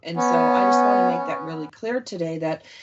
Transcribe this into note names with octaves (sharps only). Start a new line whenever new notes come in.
B3 C#4